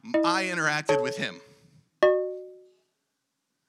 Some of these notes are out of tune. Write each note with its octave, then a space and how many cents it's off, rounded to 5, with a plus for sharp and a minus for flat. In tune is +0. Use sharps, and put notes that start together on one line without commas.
E4 -25 D#5 -30
A4 -35 C#5 +0 A5 +0
F#4 +0 D#5 -45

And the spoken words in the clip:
I interacted with him.